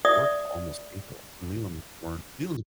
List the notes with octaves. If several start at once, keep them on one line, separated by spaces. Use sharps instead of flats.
D5 E5 D#6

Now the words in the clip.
to work till almost April, and Leland was born. Leland's